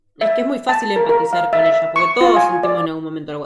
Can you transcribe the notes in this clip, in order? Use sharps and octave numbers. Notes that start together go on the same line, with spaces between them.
E5
A5
A#4
A#4
F5
E5
E5
C#6
F4
G#5
D5